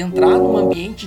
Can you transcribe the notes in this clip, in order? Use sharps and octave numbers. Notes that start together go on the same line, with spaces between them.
A#2 F#3 C#4 F#4